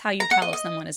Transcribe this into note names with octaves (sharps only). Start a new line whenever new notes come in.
A#5
F#5
D#5
D#5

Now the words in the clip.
how you tell if someone is